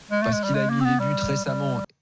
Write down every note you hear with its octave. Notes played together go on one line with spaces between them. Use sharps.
G#3
A3
G#3
G3
G#3
A#3
C4
B3
G3
G3